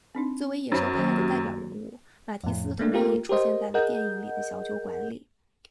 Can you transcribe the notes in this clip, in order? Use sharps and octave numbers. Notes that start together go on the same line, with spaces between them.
C4 D4 D#4
F#2 C5 C#5 B5
D#3 F#3 A#3
F#4 G4
F2 A2
A3 A#3 D4
A3 A#3 F4 G4 A#4
G4 A#4 C5 D#5
G#4 A#4 D#5 F#5 G6